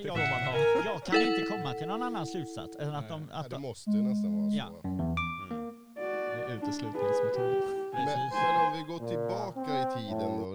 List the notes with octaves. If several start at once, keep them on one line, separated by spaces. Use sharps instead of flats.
A1 E5 F#5
A#4 G#5
E4 A4 F#5
G#3
F#2
E2
D6
A#3
F#4 D5
D4
G#4 B4
G4
G#5
C5 G#5
A#2
C4
A2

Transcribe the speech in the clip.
jag, jag kan inte komma till någon annan slutsats än att de... Ja, Att det de måste ju nästan vara så. Ja. Mm. Det Uteslutningsmetoden. Men, men om vi går tillbaka i tiden då.